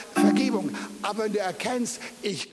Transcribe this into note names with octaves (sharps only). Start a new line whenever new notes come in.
G3 G#3 D4 F4